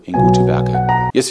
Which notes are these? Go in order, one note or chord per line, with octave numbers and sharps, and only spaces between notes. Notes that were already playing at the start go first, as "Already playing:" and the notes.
B1 B2 F#3 B3 G#5
F#5
A#5